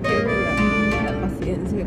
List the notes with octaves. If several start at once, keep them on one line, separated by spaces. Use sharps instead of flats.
A#3 C#5 D#5
D5
G#3
A3 F4 G4
G3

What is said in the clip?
pierde la, la paciencia